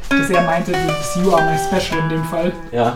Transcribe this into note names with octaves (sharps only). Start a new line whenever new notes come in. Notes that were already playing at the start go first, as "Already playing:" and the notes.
C#4
C#5
F#4
D5
G4
E3